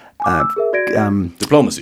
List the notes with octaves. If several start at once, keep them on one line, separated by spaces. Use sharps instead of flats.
G#5 D6
E6
G#4 A#4 E5
F#4 D5 G#6 A#6 D7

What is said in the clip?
uh, um, Diplomacy.